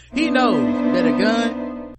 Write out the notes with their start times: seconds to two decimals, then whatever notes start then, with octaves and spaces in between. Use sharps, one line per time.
0.14 B3 D4 D#4 C5 E5